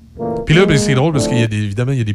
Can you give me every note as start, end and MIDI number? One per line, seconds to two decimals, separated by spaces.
0.18 0.40 46
0.18 0.40 49
0.18 0.40 52
0.18 0.40 57
0.18 0.40 58
0.51 0.97 56
0.51 0.97 58
1.13 1.42 50
1.13 1.42 53
1.13 1.42 57
1.13 1.42 60
1.13 1.42 62
1.13 1.42 64